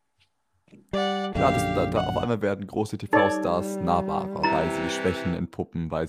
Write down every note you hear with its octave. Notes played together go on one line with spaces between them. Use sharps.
G3 D5 F#5
A#1 F#2 D3 G4 F5
F#5
G3 D#4 A4 C#5 D5
C3 E3 E4 A#5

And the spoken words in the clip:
Klar, das, da, da auf einmal werden große TV-Stars nahbarer, weil sie Schwächen entpuppen, weil